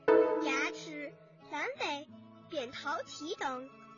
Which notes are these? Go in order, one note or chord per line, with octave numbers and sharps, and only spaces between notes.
D#4 E4 A4 B4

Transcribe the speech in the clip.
牙齿、阑尾、扁桃体等。